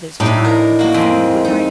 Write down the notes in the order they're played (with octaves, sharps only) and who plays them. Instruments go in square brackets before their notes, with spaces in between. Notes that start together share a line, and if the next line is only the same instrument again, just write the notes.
[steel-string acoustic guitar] A2 [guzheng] D4 D#4 G4
[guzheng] A#4
A#3 F#4
F2 G#3 C4
[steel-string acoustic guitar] D#4